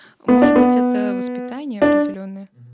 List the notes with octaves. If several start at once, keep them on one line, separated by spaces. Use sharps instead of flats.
B3
D4
B3
D4